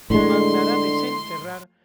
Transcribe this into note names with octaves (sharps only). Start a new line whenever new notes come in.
A2 D3 G#3 C6